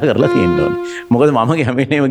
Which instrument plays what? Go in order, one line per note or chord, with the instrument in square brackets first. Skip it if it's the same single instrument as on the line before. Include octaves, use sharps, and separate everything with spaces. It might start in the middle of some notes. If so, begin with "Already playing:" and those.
[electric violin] F4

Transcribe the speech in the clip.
කරලා තියෙන්න්න ඕනේ මොකද මම ගැමනේම